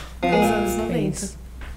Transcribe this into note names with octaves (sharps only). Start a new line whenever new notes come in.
F3
G#3
A#2